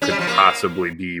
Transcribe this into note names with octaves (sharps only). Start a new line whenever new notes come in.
C#4
G3
F3
A#3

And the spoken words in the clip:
could possibly be